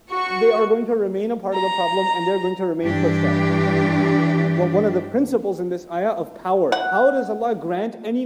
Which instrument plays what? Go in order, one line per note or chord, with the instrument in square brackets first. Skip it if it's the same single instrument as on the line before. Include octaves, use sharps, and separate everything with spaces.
[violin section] F#4 C#6
[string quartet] A#5
[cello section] G2 E3 D4 G4
[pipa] F#5